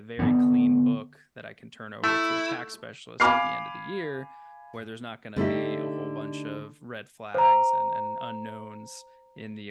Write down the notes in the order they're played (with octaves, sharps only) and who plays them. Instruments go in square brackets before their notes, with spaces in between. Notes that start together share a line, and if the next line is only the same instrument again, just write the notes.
[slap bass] D3 F3 B3 C4
[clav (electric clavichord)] A3 [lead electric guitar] E4
[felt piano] F5 G#5 B5 D6 F6 C7
[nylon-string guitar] D3 A3 D#4 G4
[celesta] C5 A#5